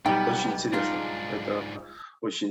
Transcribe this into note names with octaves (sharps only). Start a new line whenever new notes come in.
B1 G3 B3 D#4 G5
G#2 G#3 D4 D#4 F4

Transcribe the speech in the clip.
Очень интересно. Это очень